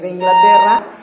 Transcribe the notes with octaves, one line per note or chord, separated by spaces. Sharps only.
A#5